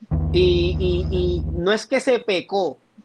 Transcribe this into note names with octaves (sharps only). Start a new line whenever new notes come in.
B1 E2 D#3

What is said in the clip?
Y, y- y no es que se pecó,